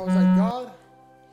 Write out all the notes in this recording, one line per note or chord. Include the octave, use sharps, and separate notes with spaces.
F#3